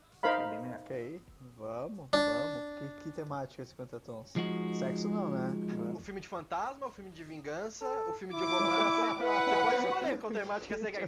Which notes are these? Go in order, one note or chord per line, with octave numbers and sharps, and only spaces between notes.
D#4 A#4 C5 F5 B5
D4
F3 G#3 D#4 F#4
A4
E4 D6
E4 B4 F#5